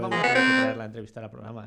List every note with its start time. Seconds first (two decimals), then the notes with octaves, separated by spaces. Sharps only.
0.11 G#3
0.23 B3
0.35 C4